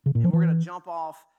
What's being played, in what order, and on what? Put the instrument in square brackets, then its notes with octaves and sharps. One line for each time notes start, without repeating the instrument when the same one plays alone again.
[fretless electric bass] C#3
A#2
F3
E3